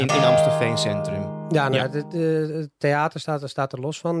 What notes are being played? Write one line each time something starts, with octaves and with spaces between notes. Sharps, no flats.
D#3 G#3 F4 G4